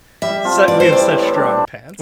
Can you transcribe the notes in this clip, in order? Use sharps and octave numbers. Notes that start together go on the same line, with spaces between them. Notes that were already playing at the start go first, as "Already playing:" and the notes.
G3 E5
C4 F4 A4
E3 D5
C5
G3 C4 E4 D5
A2
G3 D4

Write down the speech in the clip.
So, we have such strong pants.